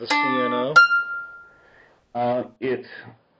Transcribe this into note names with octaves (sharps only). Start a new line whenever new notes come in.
D4
F6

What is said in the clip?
the CNO? Uh, it,